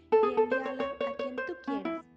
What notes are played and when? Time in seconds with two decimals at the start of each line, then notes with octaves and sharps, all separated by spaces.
0.12 A4
0.23 G#4
0.37 A4
0.51 C5
0.65 C#5
0.80 C#5
1.01 C#5
1.19 C#5
1.38 C5
1.67 C#4
1.85 E4